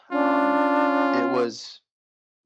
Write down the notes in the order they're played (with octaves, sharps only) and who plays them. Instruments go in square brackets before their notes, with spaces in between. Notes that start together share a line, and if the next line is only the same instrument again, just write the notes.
[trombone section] C#4 [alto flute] D4 [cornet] F4